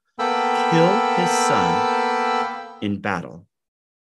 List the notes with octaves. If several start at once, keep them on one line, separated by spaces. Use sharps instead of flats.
A#3 B3 A4 G5 B5 E6